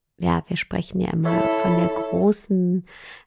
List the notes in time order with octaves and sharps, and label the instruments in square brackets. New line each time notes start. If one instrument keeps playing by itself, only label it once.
[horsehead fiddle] E4 [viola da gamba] A4 [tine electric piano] C#5 E5